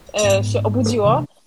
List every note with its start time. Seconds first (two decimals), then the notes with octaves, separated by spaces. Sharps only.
0.23 G#2 G#3 B3
1.04 C3 E3 A3 D4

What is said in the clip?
e, się obudziło,